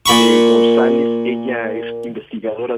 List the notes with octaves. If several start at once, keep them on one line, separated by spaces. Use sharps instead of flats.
A#2 B5 C#6